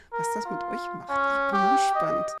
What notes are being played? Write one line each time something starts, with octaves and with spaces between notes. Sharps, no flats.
A#4
F4
C#4
G4
D#5